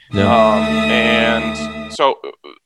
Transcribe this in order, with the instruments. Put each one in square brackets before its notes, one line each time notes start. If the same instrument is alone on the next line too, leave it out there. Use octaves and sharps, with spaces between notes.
[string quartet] D#2 A3 E5 D#6